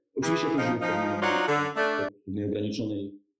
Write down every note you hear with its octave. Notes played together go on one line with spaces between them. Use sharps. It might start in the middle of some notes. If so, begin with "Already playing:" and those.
E3 G#4
F3 D#4
F3 D#4
F#3 D#4 F4 C5 D5 F#5
D3
A3 D4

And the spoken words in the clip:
Oczywiście ja też żyję w, pewnym, e, w pewnej ograniczonej